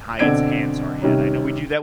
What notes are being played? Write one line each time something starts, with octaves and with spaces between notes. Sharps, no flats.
B2 D3 C4 D5 G#6 D7
C3 D#3 G3 C#4 D#4